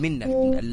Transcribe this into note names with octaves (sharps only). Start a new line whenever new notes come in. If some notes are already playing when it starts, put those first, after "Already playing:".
C4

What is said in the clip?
منك.